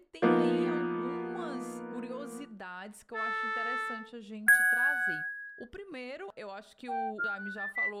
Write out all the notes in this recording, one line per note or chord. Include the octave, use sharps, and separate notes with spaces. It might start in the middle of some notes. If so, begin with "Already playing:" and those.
F3 A#3 B3 D#4
A4
F#5 G#6
G5
F6
F#6
A6
B6